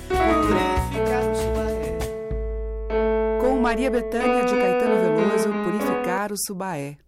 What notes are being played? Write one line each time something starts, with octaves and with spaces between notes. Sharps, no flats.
F#4
E4
D#4
G#3
F#3
A3
A3
B3
B3
A3
G#3
A3
G#3
G#3
C#4
B3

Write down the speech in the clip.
purificar o subaé. Com Maria Betânia de Caetano Veloso, Purificar o Subaé.